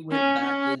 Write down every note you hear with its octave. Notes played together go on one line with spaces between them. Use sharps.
C#4
C#4